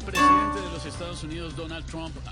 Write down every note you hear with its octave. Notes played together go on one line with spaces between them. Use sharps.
D4 C#5 A5